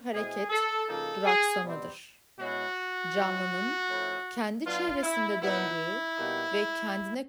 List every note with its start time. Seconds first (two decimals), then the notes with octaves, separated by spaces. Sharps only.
0.11 B2 G#3 C4 E4 G#4
0.49 A4
0.88 C#3 F3 A#3 D#4 A4
1.26 G#4
1.63 B2 G3 C4
2.38 B2 G#3 C#4 E4 F#4
3.14 F3 G#3 C4 E4
3.90 F3 A3 C#4 E4
4.65 F#3 B3 D4 F4
5.03 E4
5.41 A#2 F#3 B3 D#4 E4
6.16 B2 G3 A#3 D#4